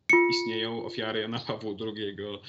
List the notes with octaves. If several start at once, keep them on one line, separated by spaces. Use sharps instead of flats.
F4 C#7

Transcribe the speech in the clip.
istnieją ofiary Jana Pawła II,